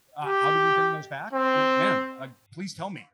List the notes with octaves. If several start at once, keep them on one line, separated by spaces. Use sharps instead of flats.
G4
C4